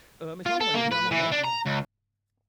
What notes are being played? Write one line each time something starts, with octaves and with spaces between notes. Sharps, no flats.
F4
A4
A#3
B4
E3
D4
A#5
C#2